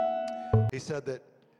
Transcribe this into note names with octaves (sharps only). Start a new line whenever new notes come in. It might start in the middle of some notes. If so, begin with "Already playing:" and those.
Already playing: E5 F#5
A2